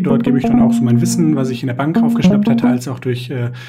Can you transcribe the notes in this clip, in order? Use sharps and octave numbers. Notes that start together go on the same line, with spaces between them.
A#3
B3
A#3
B3
A#3
A#3
F#3
G#3
A#3
B3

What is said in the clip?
Dort gebe ich dann auch so mein Wissen, was ich in der Bank aufgeschnappt hatte, als auch durch äh,